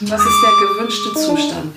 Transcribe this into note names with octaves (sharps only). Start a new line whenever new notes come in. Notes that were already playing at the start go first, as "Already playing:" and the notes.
Already playing: G#3
D#6
D6
D#4
D4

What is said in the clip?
Was ist der gewünschte Zustand?